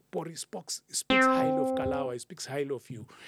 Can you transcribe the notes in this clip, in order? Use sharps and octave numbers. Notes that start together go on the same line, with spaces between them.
C4